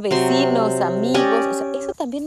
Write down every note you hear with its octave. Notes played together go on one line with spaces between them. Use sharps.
C3 F#3 C6
C#4 G4 D5 D#5